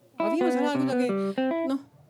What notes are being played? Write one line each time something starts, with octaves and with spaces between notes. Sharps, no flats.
E4
B3
C3
B3
G3
C4
E4